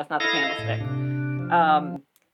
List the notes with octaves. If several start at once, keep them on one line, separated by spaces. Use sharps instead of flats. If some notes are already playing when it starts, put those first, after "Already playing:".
E4 A4 D#5 F5 A#6
A2
C3 D4
F3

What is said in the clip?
it's not the candlestick. Um,